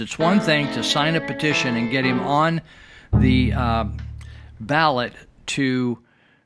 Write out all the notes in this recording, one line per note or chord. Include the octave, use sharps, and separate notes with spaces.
F3 G#3 A3 C4
C4 D#4
C#4
E3 A4 C5
F#3 C4 G4 A4
D2 A2 D3 G#3